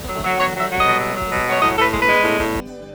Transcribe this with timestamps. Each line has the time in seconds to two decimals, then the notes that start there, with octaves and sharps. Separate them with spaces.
0.09 F#3
0.25 F#3
0.39 F#3 C#5
0.56 F#3 E5
0.70 F#3
0.81 B2 D#5
1.00 F#3
1.17 F#3
1.32 B2
1.47 F#3
1.52 C#5
1.62 A2 D#5
1.78 A2 A4
1.82 B4
1.93 G#3
2.02 B4
2.08 G#3
2.24 A2
2.39 A2